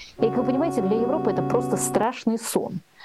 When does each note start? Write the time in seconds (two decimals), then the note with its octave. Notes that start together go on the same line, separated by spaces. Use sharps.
0.19 C#3 F#4
0.38 C#3
0.57 C#3
0.77 G3
0.96 B3
1.16 C#3
1.36 C#3
1.55 B3
1.75 B3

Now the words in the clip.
И, как вы понимаете, для Европы это просто страшный сон.